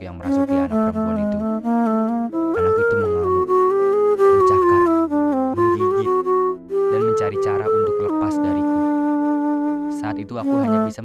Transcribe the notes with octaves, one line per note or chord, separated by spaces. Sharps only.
C#4
C#4
A3
A3
G#3
A3
A#3
A3
A#3
E4
A#4
A4
A#4
A4
G#4
F#4
F#4
G4
G#4
G4
F#4
F4
E4
D4
C4
F4
F#4
G4
F#4
F#4
G4
A4
G4
A4
G#4
D#4
D4
C#4
A#3
A3